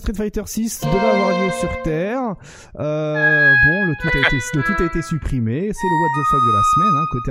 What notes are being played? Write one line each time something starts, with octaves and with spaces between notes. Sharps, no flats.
A#3 C5
G#5
B4
E4
A#5
D#6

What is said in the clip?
Street Fighter 6 devait avoir lieu sur Terre. Euh, bon, le tweet a été, le tweet a été supprimé. C'est le what the fuck de la semaine, hein, côté